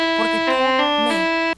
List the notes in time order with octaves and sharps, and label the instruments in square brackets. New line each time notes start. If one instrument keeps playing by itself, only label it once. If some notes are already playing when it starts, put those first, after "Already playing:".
Already playing: [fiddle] E4
C4
D4
E4